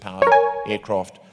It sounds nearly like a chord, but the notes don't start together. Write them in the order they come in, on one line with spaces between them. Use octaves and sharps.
C#5 A#4 G#5